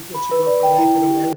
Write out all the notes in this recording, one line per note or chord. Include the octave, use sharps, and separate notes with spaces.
B5
B4
D5
G5
E4
E4
G4